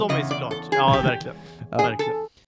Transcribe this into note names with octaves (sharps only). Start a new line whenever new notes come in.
E2 C#3 D#5
D5
A4
G#4
G4
G#4
A4